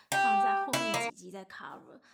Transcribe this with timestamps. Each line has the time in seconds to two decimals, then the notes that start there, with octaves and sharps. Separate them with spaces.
0.12 G4
0.73 E4
0.94 A#3